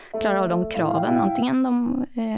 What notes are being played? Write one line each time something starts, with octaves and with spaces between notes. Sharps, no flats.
A3 E5
A3
A2 F5
F5
G5
E4
G5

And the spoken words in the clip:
Klara av de kraven, antingen de